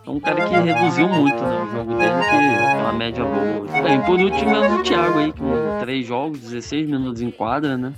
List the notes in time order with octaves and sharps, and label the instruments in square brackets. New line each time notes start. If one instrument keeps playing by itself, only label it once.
[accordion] F3 G#5
G#3 F5
A#2 F5
A#2 F5
G#5
F3 F#5
G#3 F#5
A#2 A#5
A#2 G#5
F3
G#3
A#2
A#2
F3 G#5
G#3
A#5
A#2 G#5
A#2
C#3
G#3
D#2
D#2
C#3
G#3
D#2
D#2
C#3 F#5
G#3 G#5
D#2 F5
D#2 F#5
C#3 G#5
G#3 F#5
D#2 C#5
F4
D#2 F#4
F#4
D#3 F4
G#3
D#2
D#2
D#3
G#3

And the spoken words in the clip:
É um cara que reduziu muito, né, o jogo dele, que é uma média boa. Bem, por último, menos o Thiago aí, com 3 jogos, 16 minutos em quadra, né?